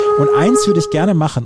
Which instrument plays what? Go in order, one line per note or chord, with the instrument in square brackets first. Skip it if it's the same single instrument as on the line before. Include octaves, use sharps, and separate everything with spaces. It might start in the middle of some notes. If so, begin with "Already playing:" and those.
Already playing: [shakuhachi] G#4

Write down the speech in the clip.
Und eins würde ich gerne machen.